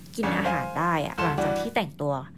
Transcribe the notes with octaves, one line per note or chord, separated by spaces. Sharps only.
G#1 F2 D3 C#4 D5 C#7
C5 F5 G#5
E1 C2 A4 C6 E7
E3 G3 D4 F#4